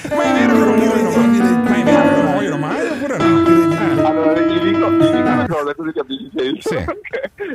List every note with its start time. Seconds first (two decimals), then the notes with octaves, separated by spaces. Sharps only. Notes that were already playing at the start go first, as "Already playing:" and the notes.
0.11 D4
0.24 C4
0.37 A#3
0.50 A3
0.63 G#3
0.89 A3
1.14 A#3
1.40 B3
1.66 B3
1.86 D4
1.91 C#4
3.20 E4
3.46 E4
3.71 E4
3.97 D#4
4.23 D#4
4.36 E4
4.49 E4
4.61 E4
4.74 E4
4.88 E4
5.00 D#4
5.13 B3
5.26 B3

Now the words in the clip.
Ma è vero che non muoiono mai? Incredibile, Ma è vero che non muoiono mai oppure no? Incredibile. Allora, gli dico, gli dico una cosa così capisci Sì.